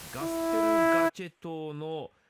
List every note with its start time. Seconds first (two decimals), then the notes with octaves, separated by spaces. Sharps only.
0.22 E4